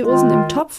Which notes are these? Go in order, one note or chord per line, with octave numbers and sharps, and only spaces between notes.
D#3 G#3 F4